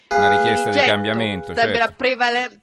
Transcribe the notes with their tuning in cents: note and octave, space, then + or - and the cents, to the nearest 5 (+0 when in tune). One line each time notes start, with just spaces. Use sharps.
G#4 -20 B4 +0 F5 +0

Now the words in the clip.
una richiesta di, di cambiamento. Sembra certo. prevale,